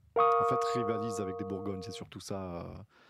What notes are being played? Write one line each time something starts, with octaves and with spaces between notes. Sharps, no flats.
A#4 F5 C#6 D#6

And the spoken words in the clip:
en fait, rivalisent avec des Bourgognes. C'est surtout ça euh,